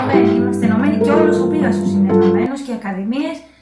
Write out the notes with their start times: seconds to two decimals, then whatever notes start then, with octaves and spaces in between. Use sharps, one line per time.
0.13 G2 E4 G4
0.38 G2
0.63 G2
0.87 A3
1.01 A#4
1.11 A3 F4 A4
1.36 E3
1.61 G2
1.86 G2
2.09 G2 F4 A4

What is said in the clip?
ενωμένοι, είμαστε ενωμένοι και όλος ο Πίγασος είναι ενωμένος και οι ακαδημίες